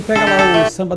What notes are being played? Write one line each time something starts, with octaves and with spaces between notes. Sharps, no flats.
D3 A4
G4
A4
A3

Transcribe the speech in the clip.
pega lá o samba